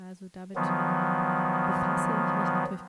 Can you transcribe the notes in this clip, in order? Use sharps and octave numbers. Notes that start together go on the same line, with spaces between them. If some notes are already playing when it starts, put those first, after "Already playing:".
D#3 F3 F#3 B3